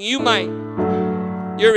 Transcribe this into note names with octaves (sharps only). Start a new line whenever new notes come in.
A2 A3 D4
G2 F#3 A3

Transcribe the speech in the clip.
you might, your